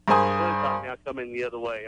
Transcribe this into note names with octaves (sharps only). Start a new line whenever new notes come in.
G2 G#4 A#4 C5 G#5 D#6